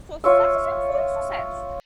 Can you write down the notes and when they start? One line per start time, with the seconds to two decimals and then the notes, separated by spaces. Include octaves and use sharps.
0.24 F4 C#5 E5